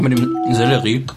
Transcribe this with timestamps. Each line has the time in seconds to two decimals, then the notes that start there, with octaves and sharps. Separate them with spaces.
0.15 E4
0.34 F#5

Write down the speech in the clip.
mit dem Sellerie.